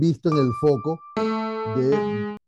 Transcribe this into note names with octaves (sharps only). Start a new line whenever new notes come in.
D6
A3
G#3